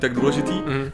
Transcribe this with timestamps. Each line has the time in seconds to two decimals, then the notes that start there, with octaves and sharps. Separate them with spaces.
0.17 D3 F3 G#3 C4
0.27 B3
0.37 C4
0.47 D#4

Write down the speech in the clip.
tak důležitý, mm.